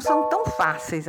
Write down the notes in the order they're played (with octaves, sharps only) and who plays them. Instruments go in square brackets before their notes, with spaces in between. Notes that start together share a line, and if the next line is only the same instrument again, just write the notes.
[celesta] B4 D#5 A5 C#6